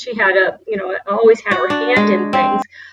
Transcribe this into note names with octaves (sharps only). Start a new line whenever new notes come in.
F#4
D4
G#3
C4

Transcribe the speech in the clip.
She had a, you know, always had her hand in things.